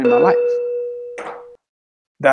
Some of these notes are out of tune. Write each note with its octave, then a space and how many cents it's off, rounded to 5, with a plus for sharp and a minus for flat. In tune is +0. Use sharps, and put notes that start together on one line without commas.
B4 -35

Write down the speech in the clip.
in my life. There